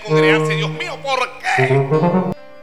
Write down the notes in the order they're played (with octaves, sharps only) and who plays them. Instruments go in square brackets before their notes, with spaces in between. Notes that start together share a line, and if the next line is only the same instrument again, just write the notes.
[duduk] D#3
C3
C3
C#3
D#3
F3
F#3